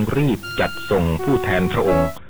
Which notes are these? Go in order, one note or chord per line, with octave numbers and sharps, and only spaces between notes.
F6
F#4
C#4 E5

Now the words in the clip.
รีบจัดส่งผู้แทนพระองค์